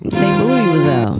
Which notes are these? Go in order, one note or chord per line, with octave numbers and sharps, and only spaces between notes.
D#3 G3 C4 F4
F4
F#3 A#3 D4 F4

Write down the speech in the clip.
They booty was out.